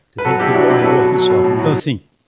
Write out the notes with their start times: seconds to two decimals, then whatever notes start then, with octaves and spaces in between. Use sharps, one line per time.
0.18 B4
0.25 F#3 F#4 A4
0.39 B2 E4 G4
0.54 F#3 D4 F#4
0.70 F#3 E4 G4
0.79 B4
0.84 F#3 F#4 A4
1.00 B2
1.15 F#3
1.30 B2
1.44 A2
1.59 F#3